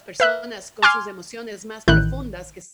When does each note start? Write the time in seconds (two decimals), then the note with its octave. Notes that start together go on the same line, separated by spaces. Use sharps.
0.20 B4 E5 F#6
0.82 G#5 C6 D6 F6 G#6
1.88 A1 D#3 E4 F#6 G6